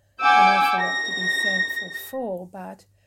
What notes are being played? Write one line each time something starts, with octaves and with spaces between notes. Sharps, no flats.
F#5 G#5 D6 E6 G6
A#6